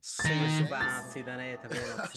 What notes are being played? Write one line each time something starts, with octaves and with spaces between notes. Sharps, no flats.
A6
D#3 A#6
A6